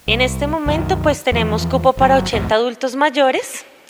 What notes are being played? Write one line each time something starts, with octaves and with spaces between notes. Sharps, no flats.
C2
C2 F#2 D#3
E2 E3 F3
G1 F#3
B1 E2 G#2 B2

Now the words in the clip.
En este momento, pues tenemos cupo para 80 adultos mayores